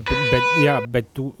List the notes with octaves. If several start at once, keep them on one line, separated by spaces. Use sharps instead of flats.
B4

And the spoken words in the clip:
Bet, bet, jā, bet tu,